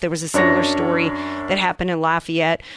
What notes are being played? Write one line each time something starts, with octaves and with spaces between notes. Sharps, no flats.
F#2 D4 C#5 C#6 A#6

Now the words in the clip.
There was a similar story that happened in Lafayette.